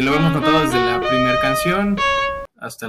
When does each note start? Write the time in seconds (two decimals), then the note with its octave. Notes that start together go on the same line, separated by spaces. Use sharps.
0.09 C#4
0.41 D#4
0.72 F#4
1.04 D#5
1.98 C#5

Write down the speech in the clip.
lo hemos notado desde la primera canción hasta